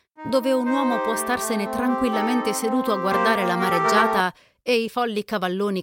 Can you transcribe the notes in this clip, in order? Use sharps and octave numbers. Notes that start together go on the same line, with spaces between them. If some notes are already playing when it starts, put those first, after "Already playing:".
D#4
D#4
D#4 C5
G4
A3
A3
C4
G4
D#4 A4
C4
C4
G4
A#3 C5
A#3
G4 A#4
A4
A3 A#4
A#4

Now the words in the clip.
dove un uomo può starsene tranquillamente seduto a guardare la mareggiata e i folli cavalloni